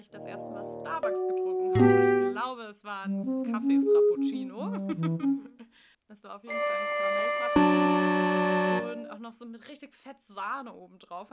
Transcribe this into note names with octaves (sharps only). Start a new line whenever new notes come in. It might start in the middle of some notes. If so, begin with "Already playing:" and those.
D#2 A#2
F#4 D5
A2 B3 G4
G3
C4
A#3
C#4
G#4
C#4
C4
G3
E3
C#4
D5 C7
F#3 D4 A5